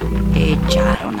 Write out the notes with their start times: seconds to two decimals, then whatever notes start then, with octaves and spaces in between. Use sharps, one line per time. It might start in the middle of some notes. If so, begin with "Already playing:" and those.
Already playing: A#1 A2 E3 B4
0.11 G3
0.30 A#1
0.50 A#1
0.69 G3 C5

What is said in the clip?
Echaron